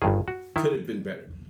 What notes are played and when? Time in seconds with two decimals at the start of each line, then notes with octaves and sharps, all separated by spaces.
0.02 G1 G2 D#3 G#4
0.28 F#4
0.56 D#3 E4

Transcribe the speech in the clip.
could have been better.